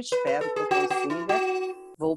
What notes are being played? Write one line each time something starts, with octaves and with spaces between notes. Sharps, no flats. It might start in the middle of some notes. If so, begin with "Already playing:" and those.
B4
B4
A4
G#4
F#4
F#4
E4
F#4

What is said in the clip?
espero que eu consiga. Vou